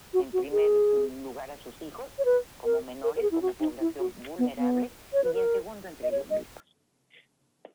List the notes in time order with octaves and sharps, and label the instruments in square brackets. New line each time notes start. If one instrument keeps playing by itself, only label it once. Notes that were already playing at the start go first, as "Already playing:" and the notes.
[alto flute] F#4
F#4
G#4
C#5
B4
A#4
A#4
A#4
G#4
E4
F#4
D#4
E4
F#4
B3
B3
C#5
B4
A#4
D#5
C#5
D#5